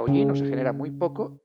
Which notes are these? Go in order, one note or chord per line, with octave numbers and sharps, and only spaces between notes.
C#3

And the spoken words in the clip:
hollín, no se genera muy poco